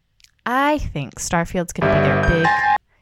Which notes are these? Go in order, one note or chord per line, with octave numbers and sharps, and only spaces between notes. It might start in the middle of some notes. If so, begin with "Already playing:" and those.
G1 G3 E5
G6
G5 G#5 C6 A6 A#6